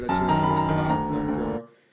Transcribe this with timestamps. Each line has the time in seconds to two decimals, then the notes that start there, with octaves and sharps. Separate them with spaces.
0.09 F#2 A5
0.28 D#3 A#5
0.43 B5
0.49 F#2
0.56 A#5
0.69 D#3
0.89 D2 A#5
1.09 D3
1.28 D2